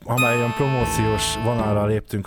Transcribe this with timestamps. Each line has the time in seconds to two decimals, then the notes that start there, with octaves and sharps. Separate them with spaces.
0.18 A3 D#6
0.80 A1 D#2 E3
1.59 D2 A2 G3